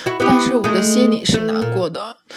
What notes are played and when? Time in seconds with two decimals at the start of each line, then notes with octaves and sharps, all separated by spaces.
0.06 E4 F#4
0.20 B3 E4 G4
0.64 G#3 A3
1.34 A3
1.62 A#2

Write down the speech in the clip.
但是我的心里是难过的。